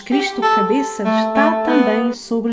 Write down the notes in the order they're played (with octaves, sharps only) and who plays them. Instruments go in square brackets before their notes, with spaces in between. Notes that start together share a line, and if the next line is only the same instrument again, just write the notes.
[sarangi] G4
A4
A3
A3
B3